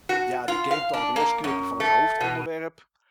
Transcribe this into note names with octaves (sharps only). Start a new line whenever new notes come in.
F#4
F4
F5
D4
A#3
F#2
A3
B2